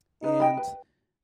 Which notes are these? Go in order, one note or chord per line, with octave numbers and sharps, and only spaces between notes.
D#4 B4
D#5 G5 B5
B4